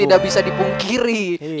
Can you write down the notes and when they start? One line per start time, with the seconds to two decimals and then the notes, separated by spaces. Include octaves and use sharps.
0.14 D2 D5
0.30 D2 C5
0.45 D3
0.61 C5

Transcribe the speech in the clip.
tidak bisa dipungkiri Iya.